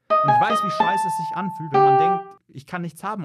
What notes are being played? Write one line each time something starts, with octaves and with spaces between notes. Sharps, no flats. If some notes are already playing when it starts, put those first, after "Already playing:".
D#5
G#5
D#5
A5
G4